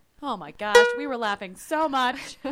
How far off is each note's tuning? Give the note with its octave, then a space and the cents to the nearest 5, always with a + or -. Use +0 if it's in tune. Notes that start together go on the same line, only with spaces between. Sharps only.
B4 -45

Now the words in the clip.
oh my gosh, we were laughing so much.